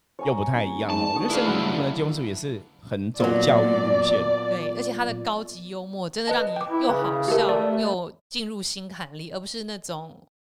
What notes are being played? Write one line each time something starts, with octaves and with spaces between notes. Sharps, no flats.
C#5 G#5 A#5
D1
G#2 A5
D2 A5 C#6 D#6
E4 G#4 B4 D5 F5
F2 C#3 F#3 E4 F#5
A#2 F#3 B3 F4 D5
B4 D#5 A5
G5 D6
E4
C#3 B4
A3 G4 A#4
D5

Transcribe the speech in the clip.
又不太一样哦，我觉得圣人们的金庸师傅也是很走教育路线，对，而且他的高级幽默真的让你又好笑又进入心坎里，而不是那种